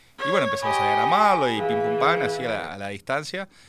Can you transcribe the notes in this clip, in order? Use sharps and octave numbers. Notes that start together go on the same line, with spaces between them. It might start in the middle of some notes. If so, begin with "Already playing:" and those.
C#5
G4 D#5 G#5 B5
E3 G#4 F5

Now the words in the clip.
bueno, empezamos a diagramarlo y pim pum pan, así a la distancia,